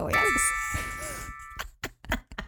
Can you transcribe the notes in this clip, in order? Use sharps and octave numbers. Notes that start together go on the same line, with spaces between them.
D6 E6 A6 B6 C#7 D7